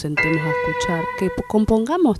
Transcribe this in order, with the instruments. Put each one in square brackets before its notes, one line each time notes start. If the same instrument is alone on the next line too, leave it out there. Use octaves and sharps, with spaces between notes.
[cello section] B4 [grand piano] B6 C7 E7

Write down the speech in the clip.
sentemos a escuchar, que po- compongamos